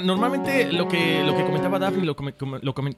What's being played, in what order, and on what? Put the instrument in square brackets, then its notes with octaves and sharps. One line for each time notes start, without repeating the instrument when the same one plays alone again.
[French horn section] F#3 [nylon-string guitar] C#4
[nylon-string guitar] C#3
[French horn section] F#3 [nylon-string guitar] G#3
[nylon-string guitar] C#3
C4
C#3
F#3